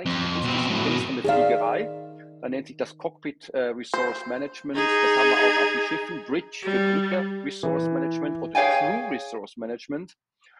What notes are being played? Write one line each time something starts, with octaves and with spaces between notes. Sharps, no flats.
F2
B2 C4
A2 F#3
B2 D#3
D#3 G#4 D5 E5 F5
C5
D#4 G#4
G3
E3
G#4 C#5 F5 G5 G#5